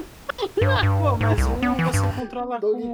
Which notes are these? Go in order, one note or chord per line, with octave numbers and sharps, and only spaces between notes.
G2
G2
G#2
C2
B3
E3
G2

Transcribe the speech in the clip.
Pô, mas um você controla O Doug com.